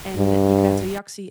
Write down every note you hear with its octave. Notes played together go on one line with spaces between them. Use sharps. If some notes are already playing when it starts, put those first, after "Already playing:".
G2